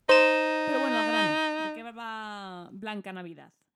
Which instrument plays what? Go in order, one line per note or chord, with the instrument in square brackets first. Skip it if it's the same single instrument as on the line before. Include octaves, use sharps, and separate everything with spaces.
[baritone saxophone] D#4 [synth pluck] C5 E7